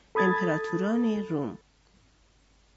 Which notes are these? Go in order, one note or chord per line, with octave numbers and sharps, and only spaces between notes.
A4 B5 D#6 G#6 A6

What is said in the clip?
امپراتوران روم.